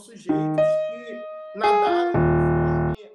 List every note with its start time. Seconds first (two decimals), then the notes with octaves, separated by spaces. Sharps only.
0.29 D#3
0.58 D#5
1.64 G#4
1.87 F4
2.14 D#1